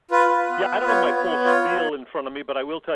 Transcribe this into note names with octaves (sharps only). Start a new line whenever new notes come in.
F4 B4
F4
B3
F4
B3 C#5
B3
C#5
B3
F4 C#5
B3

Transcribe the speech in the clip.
Yeah, I don't have my full spiel in front of me, but I will tell